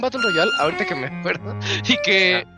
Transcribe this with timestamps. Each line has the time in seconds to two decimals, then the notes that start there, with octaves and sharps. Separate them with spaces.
0.18 F6
0.72 F#4
1.08 F3
1.40 G#2
1.91 D5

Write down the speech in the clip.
Battle Royale? Ahorita que me acuerdo. Y que,